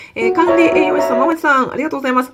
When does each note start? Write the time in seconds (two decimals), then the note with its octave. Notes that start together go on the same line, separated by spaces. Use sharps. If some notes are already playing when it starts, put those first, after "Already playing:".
0.22 F#4
0.47 C#5 E5 A#5
0.73 F#4
0.98 C#5 E5 A#5